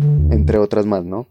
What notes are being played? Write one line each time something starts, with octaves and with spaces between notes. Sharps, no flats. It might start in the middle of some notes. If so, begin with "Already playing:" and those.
Already playing: D3
D#2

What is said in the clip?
entre otras más, ¿no?